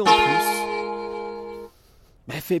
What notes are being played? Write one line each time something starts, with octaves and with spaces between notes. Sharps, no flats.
G#3 F4 A#4